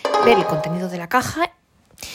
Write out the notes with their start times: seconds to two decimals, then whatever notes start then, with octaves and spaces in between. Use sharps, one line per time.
0.05 D5
0.14 G#4
0.23 G4
0.32 G#5
0.41 D#5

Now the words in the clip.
ver el contenido de la caja